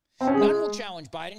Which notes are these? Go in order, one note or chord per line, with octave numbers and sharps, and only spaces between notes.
C4
C#4
G#4
G#3